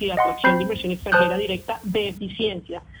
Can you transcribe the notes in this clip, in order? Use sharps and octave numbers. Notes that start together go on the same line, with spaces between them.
D#5 F#5 C6
C4 C5 B5 G6 C7
C5 A5 D#6 F#6 G6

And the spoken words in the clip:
y de atracción de inversión extranjera directa de eficiencia,